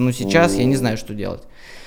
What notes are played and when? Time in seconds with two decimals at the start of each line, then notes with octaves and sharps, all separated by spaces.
0.20 G2